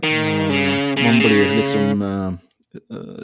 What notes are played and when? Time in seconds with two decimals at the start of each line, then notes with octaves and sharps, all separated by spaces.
0.03 D#3
0.50 C#3
0.97 C#3
1.08 C3
1.20 C#3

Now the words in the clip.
Eh, man blir liksom eh, eh,